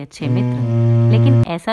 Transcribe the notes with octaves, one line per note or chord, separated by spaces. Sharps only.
B2
A#2